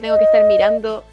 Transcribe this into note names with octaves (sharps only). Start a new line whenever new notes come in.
D#5